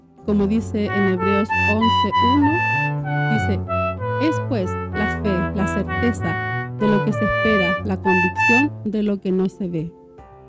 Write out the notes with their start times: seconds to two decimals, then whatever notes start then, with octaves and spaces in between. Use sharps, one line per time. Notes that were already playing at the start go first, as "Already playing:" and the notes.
0.24 E2
0.56 F#2
0.87 A2 F#4
1.19 F#2 A4
1.50 F#2 A5
1.81 F#2 B5
2.13 F#2 B5
2.44 A2 A5
2.75 D3
3.06 D3 F#5
3.37 F#2
3.68 F#2 E5
3.99 A2 B4
4.32 A2
4.62 F#2 A4
4.94 E2 F#4
5.25 E4
5.56 E4
5.87 F#2 F#4
6.19 A2 F#4
6.50 B2
6.81 D3 B4
7.12 A2 D5
7.44 E2
7.76 F#2
8.06 F#2 A5
8.38 A2 A5